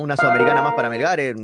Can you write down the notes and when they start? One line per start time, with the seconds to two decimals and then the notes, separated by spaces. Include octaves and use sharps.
0.19 F5
0.29 F5
0.40 A#4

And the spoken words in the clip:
Una Sudamericana más para Melgar es.